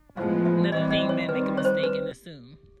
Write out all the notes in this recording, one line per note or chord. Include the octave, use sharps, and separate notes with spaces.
A2 F3 G#3 B3 F5
E5
E3 G3 C4 D#5
D#5
C#5
D#3 G3 C4 B4
C#5
C5
B4